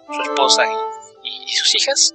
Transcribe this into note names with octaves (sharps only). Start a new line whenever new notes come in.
D4
C5
D4 A4
A3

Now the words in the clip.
esposa y, sus hijas,